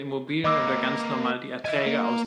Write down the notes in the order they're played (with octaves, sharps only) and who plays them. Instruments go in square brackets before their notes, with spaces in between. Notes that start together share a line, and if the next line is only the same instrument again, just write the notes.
[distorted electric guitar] A#3 B4 [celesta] D#5 D6 E6
[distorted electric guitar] E4 G#5 [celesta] D#5
[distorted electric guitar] A#3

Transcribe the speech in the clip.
Immobilien oder ganz normal die Erträge aus